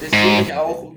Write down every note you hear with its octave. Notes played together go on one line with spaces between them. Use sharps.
G#2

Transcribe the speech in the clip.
Das finde ich auch.